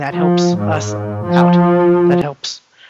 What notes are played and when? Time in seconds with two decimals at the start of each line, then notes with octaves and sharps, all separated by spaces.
0.12 F3
0.57 G#2
1.26 F3